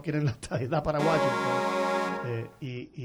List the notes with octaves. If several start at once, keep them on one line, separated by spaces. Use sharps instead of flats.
F#3 G#3 C#4 A#4 C#5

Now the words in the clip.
quieren la estadidad para Washington, eh, y,